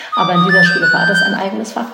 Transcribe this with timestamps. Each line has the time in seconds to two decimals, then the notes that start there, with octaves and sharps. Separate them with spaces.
0.12 D#6
0.18 D6
0.34 D#6
0.49 A6
0.66 G6
0.82 F#6
0.97 G6
1.13 G6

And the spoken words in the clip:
Aber in dieser Schule war das ein eigenes Fach.